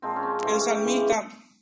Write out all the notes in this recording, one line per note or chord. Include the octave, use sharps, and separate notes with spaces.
A#2 F3 G#3 C4
C#4
C4
C#3 E3 G3 C4
C#4
G4
C#3 E3 G#3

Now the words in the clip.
El salmista